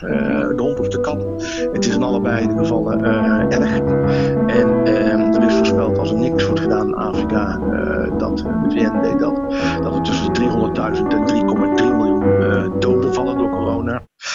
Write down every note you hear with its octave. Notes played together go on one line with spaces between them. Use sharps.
A3
D3
B3
B3
G2
B3
G2
E4
E4
B3
G3
D4
G3
A2
A2
E3
E3
A2
A3
A3
C#2
A3
C#2
C#2
C#2
C#2
A3
B2
E4
E4
A3
E4
A3
G4
G2
G2
E3
E3
G2
E3
F#4
F#4
F#3
D2
D2
F#3
D2
F#3
F#3
D2
D2
A3
D3
A3
C#4
D3
C#4
C#4
E2
E2
E2
E2
F#3
E2
F#3
E2
F#4
D4
D4
G3
D4
F#4
D4
F#4
G2
F#3
F#3
G2
F#3
F#4
C#4
C#4
F#2
F#2